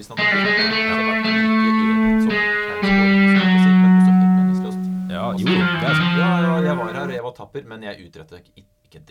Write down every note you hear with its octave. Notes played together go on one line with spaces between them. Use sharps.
G#3
G3
G#3
A3
A3
A3
G#3
G3
F#3
F#3
F3
E3
D#3
F3